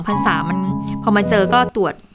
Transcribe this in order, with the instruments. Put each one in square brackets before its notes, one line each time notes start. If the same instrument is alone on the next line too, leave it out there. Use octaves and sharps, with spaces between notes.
[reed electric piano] C#6
F2 C#3 G#3 C#4 G#5 B5
F2 C#3 G#3 C#4
F#2 F3 B3 B4 D#5
G#4 B4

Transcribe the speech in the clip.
2,003มัน พอมาเจอก็ตรวจ